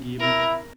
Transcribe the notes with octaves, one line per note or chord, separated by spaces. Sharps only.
E4 A#4